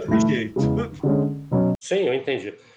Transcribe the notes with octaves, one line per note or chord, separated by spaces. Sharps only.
A2 E3 A3 E4
E2 C#3 G#3
D3 G#3 C#4
B2 F#3 C#4